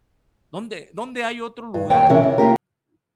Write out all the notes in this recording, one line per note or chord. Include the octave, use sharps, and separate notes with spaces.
G2
D#2 C#5 G5
C3 E3 C#4 E4 A#4
C#3
A#3 F4 G4 A#4